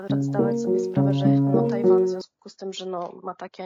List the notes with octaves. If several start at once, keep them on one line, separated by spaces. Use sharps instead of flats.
C#3
A#3
F#3
C#3
C#3
A#3
F#3